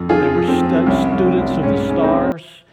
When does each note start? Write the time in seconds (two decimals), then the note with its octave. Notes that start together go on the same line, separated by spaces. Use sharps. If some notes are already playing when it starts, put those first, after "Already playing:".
Already playing: F2
0.09 F3 F4 G#4
0.36 F3
0.48 C4
0.61 F3
0.75 C4
0.86 C2 C#4
1.12 C2
1.25 C4
1.38 C2
1.63 G#2 C#4
1.89 G#2 C#4
2.02 C4 D#4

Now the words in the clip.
They were stu- students of the stars.